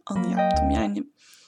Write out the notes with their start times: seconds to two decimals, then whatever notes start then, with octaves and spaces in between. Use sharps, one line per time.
0.15 F#3 A#3 B5
0.37 D#5 G5
0.54 D2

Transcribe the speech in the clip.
anı yaptım. Yani